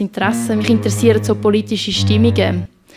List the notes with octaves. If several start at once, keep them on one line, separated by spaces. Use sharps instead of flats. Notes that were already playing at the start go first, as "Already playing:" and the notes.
A#2
G#2
G2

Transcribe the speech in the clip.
Interesse. Mich interessieren so politische Stimmungen.